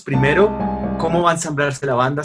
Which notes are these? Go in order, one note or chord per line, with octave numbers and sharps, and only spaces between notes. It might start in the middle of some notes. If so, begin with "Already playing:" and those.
C2 A5
G#3
C2 G#5
C2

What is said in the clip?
Primero, cómo va a ensamblarse la banda.